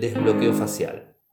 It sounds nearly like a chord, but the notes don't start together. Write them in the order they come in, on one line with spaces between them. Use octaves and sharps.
C4 D#3 D4 G#3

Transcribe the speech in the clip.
desbloqueo facial.